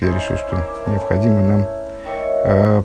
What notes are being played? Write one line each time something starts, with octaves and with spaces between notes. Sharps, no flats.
C#4 D#4 E4 C5
E4 A#4 G#5 D6
A3 C#4 A#5
D#3 C#5 E5 C#6
F#4